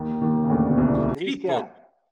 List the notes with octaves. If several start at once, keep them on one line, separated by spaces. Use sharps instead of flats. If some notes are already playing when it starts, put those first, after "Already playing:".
Already playing: D#2 D#3
D#2 D#3
C#3
D2 D3
B2
C2 C3
D3